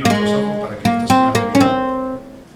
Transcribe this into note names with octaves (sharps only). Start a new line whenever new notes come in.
A#3
G#3
A#3
C4
A#3
C#4
C4